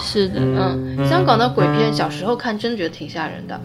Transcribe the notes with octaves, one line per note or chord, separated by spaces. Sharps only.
C3
C#3
D3